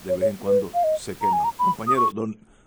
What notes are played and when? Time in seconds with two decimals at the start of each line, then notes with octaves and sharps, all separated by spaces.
0.09 C#5
0.21 C#5
0.47 B4
0.74 F5
0.84 D#5
1.22 A#5
1.33 G#5
1.44 A#5
1.59 B5
1.87 D#6
1.96 C#6